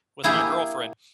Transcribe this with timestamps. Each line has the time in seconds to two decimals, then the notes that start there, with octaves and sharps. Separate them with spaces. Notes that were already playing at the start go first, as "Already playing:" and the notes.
0.23 A#3 E4 G4 G#4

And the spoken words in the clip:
with my girlfriend,